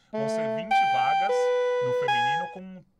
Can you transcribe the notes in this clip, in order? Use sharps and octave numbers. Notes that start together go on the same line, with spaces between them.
A3
G5
B4
G#5